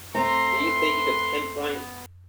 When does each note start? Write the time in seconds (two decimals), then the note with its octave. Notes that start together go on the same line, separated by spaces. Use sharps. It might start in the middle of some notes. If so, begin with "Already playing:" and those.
0.15 A3 C4 A#5 C6
0.67 B4
1.67 B3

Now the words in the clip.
do you think you could pinpoint